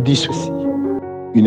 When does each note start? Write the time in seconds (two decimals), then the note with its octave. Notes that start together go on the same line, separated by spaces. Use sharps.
0.10 E3
0.36 C#4
0.66 C#4
0.84 G4